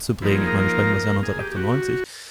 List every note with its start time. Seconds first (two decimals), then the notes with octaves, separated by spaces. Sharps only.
0.22 F3 A#3 D#4 E4
0.35 G#4
0.47 A#4
0.60 A#4
1.23 G#4
1.40 G4
1.52 G4
1.56 F#4